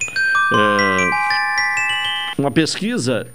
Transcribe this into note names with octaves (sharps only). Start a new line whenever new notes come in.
D#7
G6
D6
C6
B6
D7
G#5
A6
B6
E7
F#7
G7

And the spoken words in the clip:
uh, uma pesquisa.